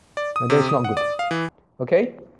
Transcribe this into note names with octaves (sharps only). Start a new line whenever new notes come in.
D5
D#6
C3
D#6
F#5
D5
F5
E3